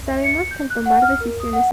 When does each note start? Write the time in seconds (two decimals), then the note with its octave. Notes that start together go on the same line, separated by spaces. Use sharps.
0.07 E5
0.24 C#7
0.51 G6
0.70 F#6
0.86 F#5
1.02 F6
1.21 A#4
1.40 D#6
1.53 F#5